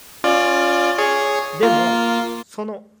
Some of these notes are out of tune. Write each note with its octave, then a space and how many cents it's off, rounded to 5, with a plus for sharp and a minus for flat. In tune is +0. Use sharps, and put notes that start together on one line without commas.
C#4 +0 F4 +5 D5 +25
G#4 +0 C#5 +0
A#3 +0 F4 +0